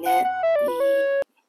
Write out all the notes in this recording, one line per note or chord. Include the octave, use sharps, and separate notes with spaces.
F#5
F#5
E5
D5
B4
C#5